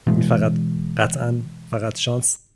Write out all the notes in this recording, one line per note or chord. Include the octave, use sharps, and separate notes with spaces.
B2 E3 G#3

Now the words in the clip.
فقط قطعا فقط شانس